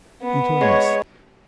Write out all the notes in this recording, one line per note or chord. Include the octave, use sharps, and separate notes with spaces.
B3
G#3 C#5